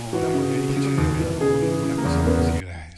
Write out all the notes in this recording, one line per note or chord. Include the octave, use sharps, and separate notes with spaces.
E3 F#4
C#3
C#3
C#3
D#2
E3
C#3 G#4
E3
C#3
A#3
E2
C#3 B3